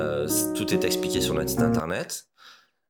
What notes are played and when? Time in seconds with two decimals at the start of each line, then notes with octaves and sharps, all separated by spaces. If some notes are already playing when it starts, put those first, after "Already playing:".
Already playing: A2 F#3
0.30 D#4
0.72 F#3
1.15 C2
1.57 A#2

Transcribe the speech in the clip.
tout est expliqué sur notre site internet.